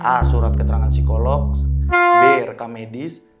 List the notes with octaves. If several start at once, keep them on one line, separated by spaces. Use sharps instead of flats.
C#2
F4